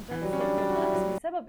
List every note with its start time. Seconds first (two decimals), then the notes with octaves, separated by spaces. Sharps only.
0.11 E3
0.23 F#3 G3
0.33 C#4
0.41 D4
0.58 D4
0.70 F#4
0.76 E4
0.93 F#3